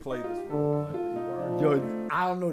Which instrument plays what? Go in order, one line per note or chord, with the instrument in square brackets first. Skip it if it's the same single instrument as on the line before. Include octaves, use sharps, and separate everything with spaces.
[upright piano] D#4
F4
G4
[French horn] D3 [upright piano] A4
[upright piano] A4
F4
D#4
[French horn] F3 [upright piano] D4
[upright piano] C4
A3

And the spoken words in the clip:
play this role." Like, were you already Yo, I don't know.